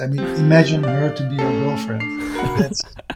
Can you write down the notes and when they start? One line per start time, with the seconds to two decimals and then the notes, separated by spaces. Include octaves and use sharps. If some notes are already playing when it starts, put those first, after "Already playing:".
0.18 F3 C4 G4
0.83 D5 F5
1.39 A3 C#4 A4
2.00 D4 C7
2.35 F#4 A#4 F#5 B5